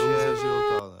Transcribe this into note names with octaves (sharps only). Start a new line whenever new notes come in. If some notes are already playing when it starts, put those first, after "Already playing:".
Already playing: A4
G#4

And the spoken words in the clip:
umře, že jo, ta, ne?